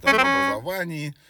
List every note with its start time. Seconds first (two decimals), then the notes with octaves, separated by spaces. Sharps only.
0.07 C#4
0.12 A3
0.18 C4
0.24 C#4